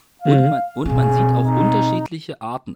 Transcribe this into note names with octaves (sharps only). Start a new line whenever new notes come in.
F5
B2 C4 G#4
D#4